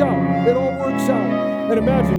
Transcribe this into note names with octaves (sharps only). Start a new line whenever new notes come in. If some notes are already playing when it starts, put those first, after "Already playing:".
Already playing: F2 C#3 F#3
F5
B2 G#3 C#4 E4 E5
D#5
D2 C#3 F3 G#3 D5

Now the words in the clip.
out. It all works out. And imagine